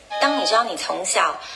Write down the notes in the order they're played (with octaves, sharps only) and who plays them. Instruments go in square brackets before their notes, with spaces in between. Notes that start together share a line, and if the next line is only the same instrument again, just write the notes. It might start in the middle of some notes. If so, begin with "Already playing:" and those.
[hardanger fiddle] D#5 [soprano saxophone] G#5